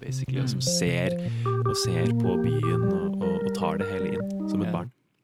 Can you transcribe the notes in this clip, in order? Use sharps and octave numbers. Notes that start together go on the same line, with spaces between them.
C3
C3
C3
F3
C3
F3
A#2
G4
G4
A#2
A#3
G4
A#2
G4
G3
G3
A#4
G3
A#4
A#4
G3
G3
D#4
F3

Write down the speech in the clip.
basically, og Mm. som ser, og ser på byen og, og, og tar det hele inn som et Ja. barn.